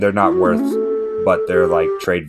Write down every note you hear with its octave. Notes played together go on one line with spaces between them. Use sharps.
E4
F#4
A3
C#4
A4
G4